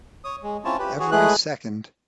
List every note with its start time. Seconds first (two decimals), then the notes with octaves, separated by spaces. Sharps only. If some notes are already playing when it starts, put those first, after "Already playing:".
0.24 C#5 D#6
0.43 G#3
0.65 C4 C#4 E4 F4 C#5 A5
0.79 G4 B4
0.99 F#4 G#4 C#5
1.11 G#3 A3 E4 G#4 B4 F#6